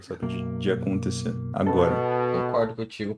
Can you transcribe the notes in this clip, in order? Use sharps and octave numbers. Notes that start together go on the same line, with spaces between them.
B1 F#2 A#3
B2 A4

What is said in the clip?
sabe, de, de acontecer agora. Concordo contigo.